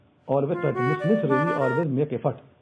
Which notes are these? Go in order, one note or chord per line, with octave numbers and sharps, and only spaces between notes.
F4
F#4
D5
D4
D4
A#4